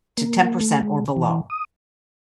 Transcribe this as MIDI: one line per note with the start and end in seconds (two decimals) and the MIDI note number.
0.18 0.60 58
0.60 0.81 57
0.83 1.04 56
1.17 1.41 52
1.50 1.65 87